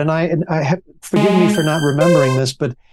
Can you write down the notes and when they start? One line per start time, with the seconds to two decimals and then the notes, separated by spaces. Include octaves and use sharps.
1.16 G#3
1.54 G6
2.01 C5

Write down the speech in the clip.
And I, and I have, forgive me for not remembering this, but